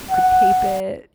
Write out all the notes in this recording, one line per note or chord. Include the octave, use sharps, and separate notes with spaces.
F#5